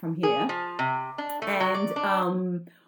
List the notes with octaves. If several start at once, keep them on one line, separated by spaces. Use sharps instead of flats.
G#4
F3
C3
D4
A3
F#3
D5
D4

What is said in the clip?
from here. And um